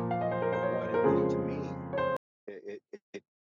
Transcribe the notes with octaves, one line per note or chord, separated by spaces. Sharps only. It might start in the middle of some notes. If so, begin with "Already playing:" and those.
Already playing: A#2 F3 A#3
F5
D#5
C5
A#4
C5
C#5
D#5
C5
A#4
F2 C#3 F3 G#3 G#4
C#5
C5